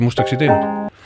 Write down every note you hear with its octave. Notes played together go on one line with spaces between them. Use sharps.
G4 C5 D#5 G5 C#6
G#3 C#4 G#4 D#5 G5 A#5
G#3